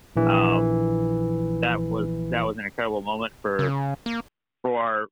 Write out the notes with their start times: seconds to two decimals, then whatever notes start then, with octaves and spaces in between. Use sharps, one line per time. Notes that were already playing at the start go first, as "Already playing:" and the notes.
0.16 A#1 E3
3.59 C#3
4.06 A#3